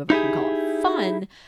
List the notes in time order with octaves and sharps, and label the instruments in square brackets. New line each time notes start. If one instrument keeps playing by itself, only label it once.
[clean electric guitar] D#4 E4 G4 G#4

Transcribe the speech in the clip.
ever can call it fun,